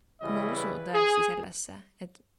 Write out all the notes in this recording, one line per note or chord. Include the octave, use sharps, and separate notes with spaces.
C#3 E3 G3 C#4 E4 D#5
B4
G#4